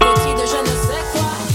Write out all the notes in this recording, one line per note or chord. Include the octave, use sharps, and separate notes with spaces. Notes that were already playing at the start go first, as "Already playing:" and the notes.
F#4 A4 F5 C#6 F6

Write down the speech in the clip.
côté de je ne sais quoi.